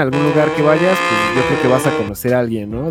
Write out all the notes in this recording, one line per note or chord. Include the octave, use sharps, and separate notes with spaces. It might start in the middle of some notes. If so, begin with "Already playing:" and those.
E3
D#3
E3
F3
E3
D#3
D3
D#3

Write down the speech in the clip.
algún lugar que vayas, pues yo creo que vas a conocer a alguien, ¿no?